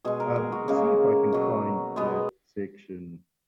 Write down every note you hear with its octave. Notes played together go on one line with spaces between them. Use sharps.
B2 G#3 G#4
A#4
G#4
F#4
C#3 G#3 A#3
B2 F#3
B2 G#3 B3